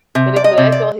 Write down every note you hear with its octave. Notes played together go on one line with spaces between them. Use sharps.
C3
D5
D#5
C3
D5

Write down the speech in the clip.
ben ik me eigenlijk wel